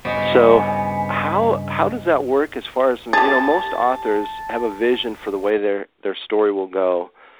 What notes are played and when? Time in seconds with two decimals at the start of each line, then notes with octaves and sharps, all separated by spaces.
0.05 G2 C#3 B3 F#4 G4 C5 D#5 G#5
3.13 G4 G#4 A5